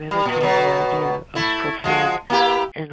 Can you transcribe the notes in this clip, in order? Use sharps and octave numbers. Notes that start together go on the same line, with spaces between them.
G3
A#2
B2 F#3
A3 E4
F3 G#3 F#4
A#3 E4 G4